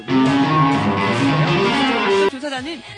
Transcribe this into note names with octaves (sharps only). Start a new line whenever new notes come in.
C3
C#3
D#3
C#3
G#2
G2
G2
A#2
C#3
D#3
C#3
F3
G3
A#3
C#4
C4
A#3
G#3
G3